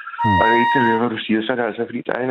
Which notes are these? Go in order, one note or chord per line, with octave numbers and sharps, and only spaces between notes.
A#5